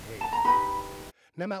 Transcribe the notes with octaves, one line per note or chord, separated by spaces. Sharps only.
A5
A#5
D#4 G4 B4 B5